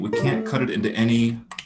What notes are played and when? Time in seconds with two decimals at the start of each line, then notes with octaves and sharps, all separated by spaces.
0.13 A#4
0.19 G3
0.25 F#4
0.32 A3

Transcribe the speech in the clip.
We can't cut it into any